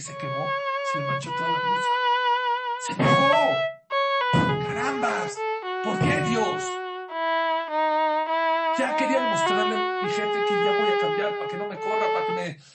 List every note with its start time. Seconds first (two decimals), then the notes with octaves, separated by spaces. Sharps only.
0.12 C#5
1.28 B4
3.04 C#5
3.33 E5
3.91 C#5
4.21 B4
4.49 G#4
5.36 A4
5.67 F#4
7.13 E4
7.71 D#4
8.29 E4
8.88 D#4
9.17 E4
9.46 F#4
9.75 F#4
10.04 G#4
11.79 A4